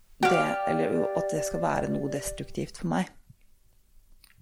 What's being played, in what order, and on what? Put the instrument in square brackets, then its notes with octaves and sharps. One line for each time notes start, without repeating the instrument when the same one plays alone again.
[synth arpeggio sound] F#4 [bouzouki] G4 F5 [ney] D5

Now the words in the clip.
det, at det skal være noe destruktivt for meg.